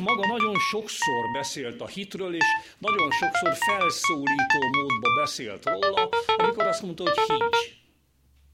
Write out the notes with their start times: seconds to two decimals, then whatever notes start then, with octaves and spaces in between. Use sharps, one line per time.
0.09 C#6
0.23 A#5
0.40 D6
0.55 C#6
1.02 A#5
2.41 A5
2.88 D6
2.99 C#6
3.11 A#5
3.23 G5
3.35 F5
3.46 E5
3.62 A#5
3.69 C#6
3.81 D6
4.04 C#6
4.27 A5
4.39 G5
4.50 A5
4.62 A#5
4.74 C#6
4.90 C#6
5.05 D6
5.67 E5
5.83 D5
5.97 A4
6.13 A#4
6.29 A4
6.40 A4
6.44 A#4
6.60 E5
7.07 D5
7.18 A4
7.30 A4
7.41 A#4
7.53 A#4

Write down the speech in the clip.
maga nagyon sokszor beszélt a hitről, és nagyon sokszor felszólító módba beszélt róla, amikor azt mondta, hogy higgy